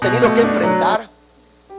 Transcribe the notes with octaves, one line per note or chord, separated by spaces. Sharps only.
B2
A3
D4
F#3